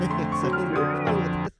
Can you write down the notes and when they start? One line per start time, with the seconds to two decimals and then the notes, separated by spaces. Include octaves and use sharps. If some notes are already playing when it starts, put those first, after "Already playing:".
Already playing: F2 D3
0.10 A3 C6
0.32 C#6
0.43 F#3
0.53 F6
0.75 D3 D#6
1.07 F2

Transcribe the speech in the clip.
gasolina sí, en polvo.